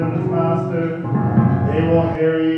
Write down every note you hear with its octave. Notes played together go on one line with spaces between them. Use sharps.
A#2 D#3
C#3 F#3
C#3 F#3
A#2 D#3
C#3
F#2 A#2
G#2
F#2 A#2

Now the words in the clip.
than his master. They will harry